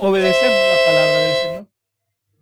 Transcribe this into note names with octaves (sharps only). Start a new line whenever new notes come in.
C5 E5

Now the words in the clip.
obedecemos la palabra del Señor.